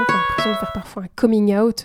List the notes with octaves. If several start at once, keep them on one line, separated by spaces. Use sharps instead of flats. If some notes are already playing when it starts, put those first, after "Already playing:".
Already playing: B4
C#5
E5